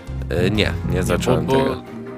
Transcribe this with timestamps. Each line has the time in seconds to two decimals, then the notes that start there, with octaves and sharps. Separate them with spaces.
0.08 C2
0.37 A2 C3 D#3 G#3
0.53 A1 F2
0.84 C2 C3 F3 A#3
1.26 C3 F3
1.48 C#3 B3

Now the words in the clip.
E, Nie, nie zacząłem bo, bo, tego.